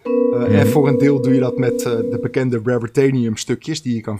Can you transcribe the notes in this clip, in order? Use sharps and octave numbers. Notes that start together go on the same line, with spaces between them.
B3 C#4 A#4 B4